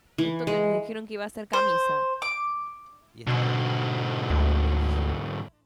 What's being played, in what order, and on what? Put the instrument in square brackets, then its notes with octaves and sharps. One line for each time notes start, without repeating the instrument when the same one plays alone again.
[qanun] E3
G#3
[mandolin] C5
D6
[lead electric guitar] G#2 D3 [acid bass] B2
[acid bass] D2